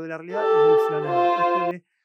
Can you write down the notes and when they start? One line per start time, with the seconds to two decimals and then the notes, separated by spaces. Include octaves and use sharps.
0.32 G4 A4
1.05 F4 C5